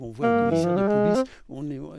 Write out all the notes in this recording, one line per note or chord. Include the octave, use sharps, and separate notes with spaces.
A#3
E3
F3
G3
G#3
C4